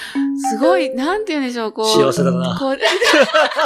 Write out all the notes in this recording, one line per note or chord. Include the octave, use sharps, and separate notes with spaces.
C#4
G5
C5
F4
F3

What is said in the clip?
すごい、なんて言うんでしょう、こう。幸せだな。こう、 さ